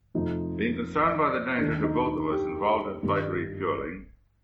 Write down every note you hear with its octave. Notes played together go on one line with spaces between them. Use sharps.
F2 C3 F3 A3 D#4
D#2 D#3 A3 D4
D#4
D#4
G4
G2 D#3 G3